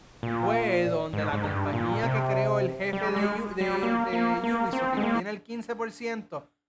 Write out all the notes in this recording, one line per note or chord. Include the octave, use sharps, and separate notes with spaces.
A#2
G#2
G#2
G2
A#2
C3
G3
G#3
G3
A#3
A#3
A#3
C4
G#3
A#3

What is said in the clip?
fue donde la compañía que creó el jefe de, de, Ubisoft, que tiene el 15%,